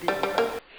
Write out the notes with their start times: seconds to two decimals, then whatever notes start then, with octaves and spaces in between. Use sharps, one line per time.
0.08 G3
0.23 G3
0.38 A#3